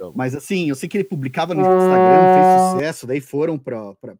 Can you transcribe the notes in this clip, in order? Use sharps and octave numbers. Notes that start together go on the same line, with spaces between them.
F#3